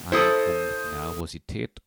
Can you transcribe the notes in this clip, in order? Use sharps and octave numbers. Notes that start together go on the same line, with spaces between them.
E4 A4 C5 A#5 D#6